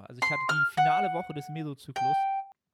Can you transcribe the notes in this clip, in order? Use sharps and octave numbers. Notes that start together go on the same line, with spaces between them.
C6
F6
F#5
G5